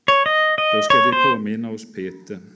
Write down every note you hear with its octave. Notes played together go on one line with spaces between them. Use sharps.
C#5
D#5
D#5
C#5
C5